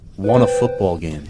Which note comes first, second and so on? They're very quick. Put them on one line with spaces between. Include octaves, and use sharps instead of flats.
B4 G5 C5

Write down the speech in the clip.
won a football game.